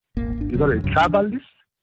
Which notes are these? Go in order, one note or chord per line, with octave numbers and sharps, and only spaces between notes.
D#1 G#1 A#3
G#1 D4
F1 C3 F#3
E2 E3 F#3
C#2 G2 C#3 F#3
D4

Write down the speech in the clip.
He's not a tribalist.